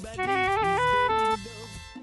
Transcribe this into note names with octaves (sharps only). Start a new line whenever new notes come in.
F#4
G4
F#4
G4
A4
G4
B4
A4